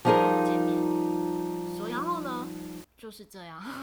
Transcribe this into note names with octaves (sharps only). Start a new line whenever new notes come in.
F3 G3 D#4 F4 G#4 A#4